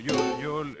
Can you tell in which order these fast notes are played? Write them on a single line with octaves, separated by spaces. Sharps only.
C4 F#4 A4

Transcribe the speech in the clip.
Yo, yo